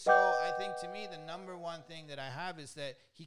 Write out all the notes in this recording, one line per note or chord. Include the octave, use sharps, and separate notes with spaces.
B4 D#5 F#5 G5 D6 G6